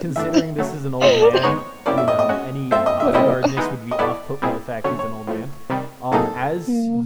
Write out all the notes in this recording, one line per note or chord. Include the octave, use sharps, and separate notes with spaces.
E3 A3 D4 E5
C#3 F#3 A3
A3 C4 F4 D#5
D5
C5
G#3 B3 D#4 C#5
F3 A#3 C#4 E4 G4 D5
E5
D#5
D#5
G#3 C#4 F#4
G#3 C4 F4 A4 C5 E5
D#5
E5
A#2 G3 C4 E4 D#5
E3 G#3 B3 D#4
D#5
G3 B3 E4 A4 D5
A#2 G3 C4 E4 G#4
D3 F#3 A3 C#4 C#5
C#5
A2 F3 A3
C3 D#3 G3
A2 F#3 A#3 D#4 G#4 A4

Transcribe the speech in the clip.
considering this is an old man, you know, any off guardness would be off put by the fact he's an old man. Um, as Yeah,